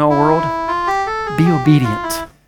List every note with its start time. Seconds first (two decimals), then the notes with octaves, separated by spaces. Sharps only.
0.10 E4
0.68 F4
0.87 G4
1.07 A4
1.26 G#4
1.45 G4
1.65 F#4
1.84 F4
2.03 E4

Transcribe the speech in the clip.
our world? Be obedient.